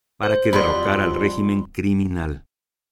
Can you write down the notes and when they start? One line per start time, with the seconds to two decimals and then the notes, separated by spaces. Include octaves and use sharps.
0.23 C5
0.53 F2 F#3 G3 B5 C6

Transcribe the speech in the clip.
para que derrocara al régimen criminal.